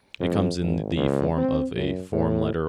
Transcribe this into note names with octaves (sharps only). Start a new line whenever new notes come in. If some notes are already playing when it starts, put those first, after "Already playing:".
F2
G#1
C#2
C4
F#2
A2